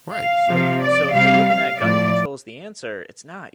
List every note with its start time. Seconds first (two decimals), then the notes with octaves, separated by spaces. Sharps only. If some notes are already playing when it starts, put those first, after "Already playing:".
0.15 F5
0.49 C3 F3
0.81 D5
1.14 C3 G3 F5
1.47 F5
1.80 A2 F3 D5